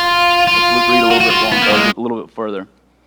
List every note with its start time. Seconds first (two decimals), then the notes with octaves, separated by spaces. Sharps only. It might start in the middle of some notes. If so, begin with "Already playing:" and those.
Already playing: F4
0.47 F4
1.10 F#4
1.20 F#4
1.30 F4
1.52 B3
1.62 A#3
1.73 G#3